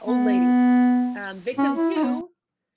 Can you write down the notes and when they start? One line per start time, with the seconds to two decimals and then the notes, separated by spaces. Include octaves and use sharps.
0.07 B3
1.58 C#4
1.76 E4
1.96 D#4
2.04 B3